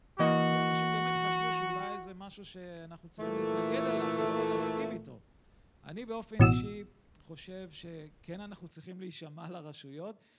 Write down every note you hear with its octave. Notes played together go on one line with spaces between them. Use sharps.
E3 A#3 F#4 D#5
A#2 E3 A3
A1 B2 E6